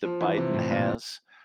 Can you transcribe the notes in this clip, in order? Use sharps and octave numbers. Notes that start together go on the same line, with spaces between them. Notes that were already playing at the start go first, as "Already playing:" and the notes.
F3
E3
C3
A2
A#2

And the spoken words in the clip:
that Biden has